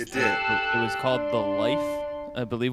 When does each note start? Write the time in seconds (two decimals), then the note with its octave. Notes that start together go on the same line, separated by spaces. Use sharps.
0.13 G4 A4 E6 F#6 C7
1.07 D4 C6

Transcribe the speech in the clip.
It did. It, was called the Life. I believe